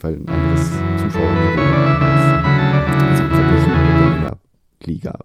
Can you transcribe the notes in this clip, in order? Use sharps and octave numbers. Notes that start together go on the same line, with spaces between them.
E2 C#3 E3
F#2 E3
F#2 E3 A4
B4
D2 C#3 E3 C#5
D5
E5
D2 C#3 E3 E5
D2 C#3 F#3 B5
A5
D5
D2 C#3 F#3 E4
E2 C#3 E3 E4
F#4
A4
A4
F#4
E2 C#3 E3 G#4
G#4
E4
C#4